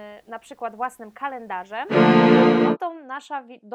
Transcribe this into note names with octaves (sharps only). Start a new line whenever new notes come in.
D3 F3 A3 A#3